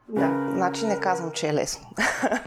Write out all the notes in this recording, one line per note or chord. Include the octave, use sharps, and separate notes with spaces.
C#3 A#4 B4